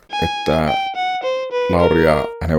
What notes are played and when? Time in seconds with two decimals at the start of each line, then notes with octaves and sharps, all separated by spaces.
0.12 G#5
0.68 G5
0.96 F#5
1.24 C5
1.52 B4
1.80 A#4